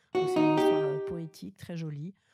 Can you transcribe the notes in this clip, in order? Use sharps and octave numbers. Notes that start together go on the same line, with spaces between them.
F#4
D#4
G4